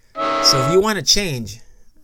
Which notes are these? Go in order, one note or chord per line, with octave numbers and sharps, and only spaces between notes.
D#3 C#4 E5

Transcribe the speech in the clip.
So if you want to change,